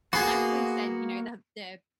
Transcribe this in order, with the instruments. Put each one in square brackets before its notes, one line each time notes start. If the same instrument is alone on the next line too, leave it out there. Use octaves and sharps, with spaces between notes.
[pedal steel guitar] A#3 F#4 [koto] B3 [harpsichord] G#4 C6